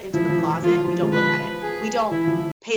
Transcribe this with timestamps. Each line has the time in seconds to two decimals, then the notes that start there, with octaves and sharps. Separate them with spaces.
0.13 F3 E4
0.29 F3
0.38 E3
0.62 F3 F4
0.88 F3
1.02 G#3
1.12 F3 B4
1.62 G#4
2.11 E3 E4
2.27 F3